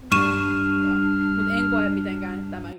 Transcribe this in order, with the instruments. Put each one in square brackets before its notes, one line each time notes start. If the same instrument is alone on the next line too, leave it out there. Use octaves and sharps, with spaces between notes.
[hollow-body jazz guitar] G2 G3 [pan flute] D4 [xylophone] C#6 D#7 E7 [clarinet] F6